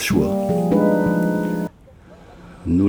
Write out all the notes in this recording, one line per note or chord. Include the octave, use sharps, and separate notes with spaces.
G3 A#3
F3 G#4
G#3 D4 D#4 B4
F3